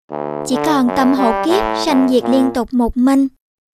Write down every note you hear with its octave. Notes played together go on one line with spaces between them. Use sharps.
D2
D3
F#2
G3
A2
F#2
A#2